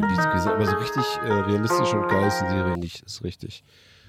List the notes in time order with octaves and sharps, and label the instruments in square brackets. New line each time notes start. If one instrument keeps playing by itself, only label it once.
[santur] A#4
D#4
A3
G#4
G#4
A#4
F3
A#4
G5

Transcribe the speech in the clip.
Indiz gewesen. Aber so richtig äh, realistisch und geil ist die Serie nicht, ist richtig.